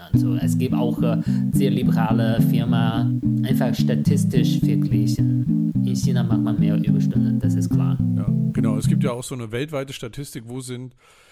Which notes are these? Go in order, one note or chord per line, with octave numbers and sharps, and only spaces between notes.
B2 B3 D4
A2 E3 B3
E3 A3 D4
E3 A3 D4
C3 G3 B3
D3 G3 D4
E3 G3 B3
B2 A3 C4
D3 F3 A3 C4
C3 F3 B3
B2 B3 D4
B2 A3 D4
D3 A3 C4
D3 A3 D4
A2 E3 G3
D3 F3 B3 D4
D3 G3 D4
B2 A3 D4
B2 B3 D4
E3 A3 D4
B2 G3 C4
C3 F3 A3
B2 A3 D4
E3 A3 D4
D3 G3 C4
B2 A3 C4
A2 F3 C4
C3 F3 C4
A2 F3 B3
C3 E3 A3
D3 A3 C4
C3 E3 G3